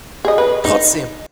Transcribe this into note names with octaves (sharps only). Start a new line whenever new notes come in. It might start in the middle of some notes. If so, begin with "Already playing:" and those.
G#4 D#5
B4
D#4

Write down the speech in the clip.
Trotzdem,